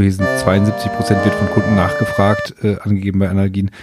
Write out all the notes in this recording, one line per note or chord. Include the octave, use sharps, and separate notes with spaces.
C3 D5
G3
A#3
D#3
G#3
F2
D3